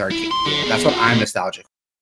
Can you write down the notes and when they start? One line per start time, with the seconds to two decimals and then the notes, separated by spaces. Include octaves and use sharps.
0.11 E4
0.31 C6
0.45 D3
0.64 B3 G#4
0.89 F4 F#4
1.07 B2 D3